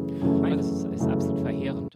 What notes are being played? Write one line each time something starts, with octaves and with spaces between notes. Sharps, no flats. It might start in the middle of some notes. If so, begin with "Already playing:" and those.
Already playing: F#2 C#3 E3 A3
F#2 C#3 E3 A3
F#2 C#3 E3 A3